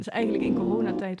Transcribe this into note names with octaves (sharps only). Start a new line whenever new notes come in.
C2
D1
A#2
B1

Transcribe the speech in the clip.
is eigenlijk in coronatijd